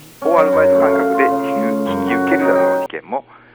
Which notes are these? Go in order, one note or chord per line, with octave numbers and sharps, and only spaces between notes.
C#4
F#3
F#2
A3
F5
F4
C#3
F#2
F#4
F#3
D#4
G5